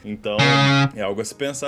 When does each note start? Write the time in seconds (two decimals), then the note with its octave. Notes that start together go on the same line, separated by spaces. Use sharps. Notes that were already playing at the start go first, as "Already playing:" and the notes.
0.39 C#3